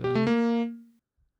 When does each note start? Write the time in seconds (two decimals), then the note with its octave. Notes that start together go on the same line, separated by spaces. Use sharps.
0.04 G4
0.15 A3
0.27 A#3